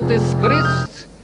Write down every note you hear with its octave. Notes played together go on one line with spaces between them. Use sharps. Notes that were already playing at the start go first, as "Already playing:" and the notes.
Already playing: F1 F2 C3 F3 G#3
D#6
F6
G6